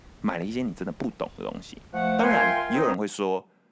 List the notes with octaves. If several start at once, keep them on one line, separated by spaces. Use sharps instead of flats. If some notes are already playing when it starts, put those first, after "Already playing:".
F3 A3 F#5
F4 A#4 E5 G5 G#5 C6
C4 D#4